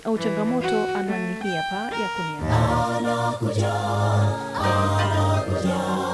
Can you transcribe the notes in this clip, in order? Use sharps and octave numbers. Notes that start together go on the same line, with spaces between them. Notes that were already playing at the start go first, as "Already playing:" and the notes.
E3
F#4
A3
G5
A#4
D#2
A2 C#3 C#5
D#4 C5 D5 C6
F4 B5 E6
C5 D5 D#6
F#2 D#3 F#3